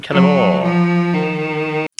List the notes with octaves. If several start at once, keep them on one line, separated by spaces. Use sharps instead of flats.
F#3
F3
D#3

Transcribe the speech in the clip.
kan det vara? Får